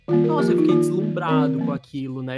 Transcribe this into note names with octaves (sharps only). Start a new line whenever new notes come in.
D#3 G3 A#3 F4
A#4
F3 A#3 G4
F4
D#4
D#3 A#3 F4
D#3 A#3
D#3 C4 A#4
F3 A#3